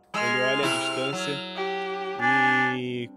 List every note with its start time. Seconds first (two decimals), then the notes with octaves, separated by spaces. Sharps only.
0.14 G#3 F6
0.63 C3 E4
1.12 F#3
1.56 G4
2.21 D4 G#5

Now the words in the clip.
Ele olha a distância e